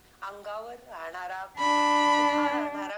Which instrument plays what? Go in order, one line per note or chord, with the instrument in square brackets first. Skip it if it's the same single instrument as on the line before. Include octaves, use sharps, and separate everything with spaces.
[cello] D4 [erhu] B5